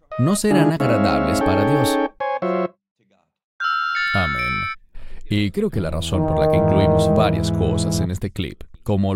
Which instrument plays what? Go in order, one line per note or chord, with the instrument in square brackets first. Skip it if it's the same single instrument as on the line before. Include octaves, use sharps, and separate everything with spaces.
[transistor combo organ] D#5
D3 G#3 D4 E4 F4 G#4
G#3 C4 D#4 C#5 E5 F5
C#4 D#4 G#4 A4 C#5 G5
C5 C#5 G#5
F#3 F4 C5 C#5 E5
[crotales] E6 G6 [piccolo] F6
[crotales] A6 C#7
D7
[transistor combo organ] E2
[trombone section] D#3
[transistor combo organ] E2 G#2 E3